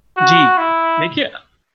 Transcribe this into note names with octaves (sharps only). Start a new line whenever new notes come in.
F#4
E4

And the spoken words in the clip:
जी देखिए